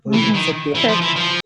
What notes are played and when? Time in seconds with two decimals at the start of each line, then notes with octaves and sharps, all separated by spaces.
0.13 E3
0.34 D#3
0.75 E3
0.88 F3
1.02 E3
1.16 F3